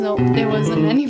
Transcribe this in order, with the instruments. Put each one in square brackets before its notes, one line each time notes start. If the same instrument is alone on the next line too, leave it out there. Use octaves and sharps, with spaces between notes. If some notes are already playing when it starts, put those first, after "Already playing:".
Already playing: [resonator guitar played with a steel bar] G3 G4
[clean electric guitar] B2
C#3
D3
E3
D#3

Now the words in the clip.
no, there wasn't any